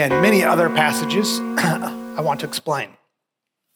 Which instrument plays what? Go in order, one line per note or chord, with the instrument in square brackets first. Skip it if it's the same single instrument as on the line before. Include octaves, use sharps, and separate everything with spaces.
[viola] A#3 [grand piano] F#4 C5 B5